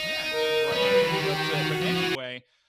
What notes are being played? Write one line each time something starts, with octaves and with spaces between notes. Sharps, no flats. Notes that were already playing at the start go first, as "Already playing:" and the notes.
Already playing: D#4
A#4
C#4 B4
G3
F#3
E3
D#3 G4
D#3 F#4
F3
E3